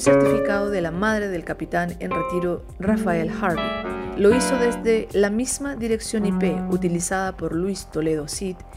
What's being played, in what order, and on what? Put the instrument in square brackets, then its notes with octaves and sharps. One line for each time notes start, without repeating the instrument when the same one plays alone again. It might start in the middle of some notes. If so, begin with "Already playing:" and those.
[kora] C#3
D5
C4
[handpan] G3 A3
[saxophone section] G#4 D5 E5
F#2
[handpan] F#3 D4 [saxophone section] A#3 E4 B4
[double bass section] F#3